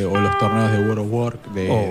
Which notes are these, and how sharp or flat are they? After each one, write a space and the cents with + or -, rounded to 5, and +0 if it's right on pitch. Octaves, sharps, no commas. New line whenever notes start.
G4 +20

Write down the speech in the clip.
encontrás. O los torneos de World of, War, de, Oh.